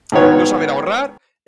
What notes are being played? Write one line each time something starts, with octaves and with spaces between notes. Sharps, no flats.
G#2 D#3 B3 C#5 F#5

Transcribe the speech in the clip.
no saber ahorrar